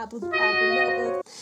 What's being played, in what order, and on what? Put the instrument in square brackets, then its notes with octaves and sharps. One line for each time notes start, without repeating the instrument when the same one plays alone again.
[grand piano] F4
[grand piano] F#4 [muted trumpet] D#5
[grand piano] F#4
F5
C5
C#5